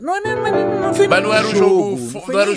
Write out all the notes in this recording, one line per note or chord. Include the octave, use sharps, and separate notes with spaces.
B2 B4
A4
G3 G4
D4 F4
B2
E4
B2
G3 D4
B2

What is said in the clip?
Não, não, não, não foi Mas não era um jogo, jogo, foi não era um